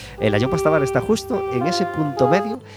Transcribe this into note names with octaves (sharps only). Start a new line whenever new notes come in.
G4
G4
F4
G#4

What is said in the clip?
el Ayopa Estabar está justo en ese punto medio